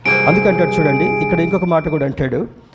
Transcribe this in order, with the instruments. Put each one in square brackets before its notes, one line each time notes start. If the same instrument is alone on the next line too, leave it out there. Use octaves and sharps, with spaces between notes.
[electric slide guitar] G2 C3 [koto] F#3 A#3 C4 [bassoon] G#4 [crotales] D7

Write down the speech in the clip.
అందుకంటాడు చూడండి ఇక్కడ ఇంకొక మాట కూడా అంటాడు.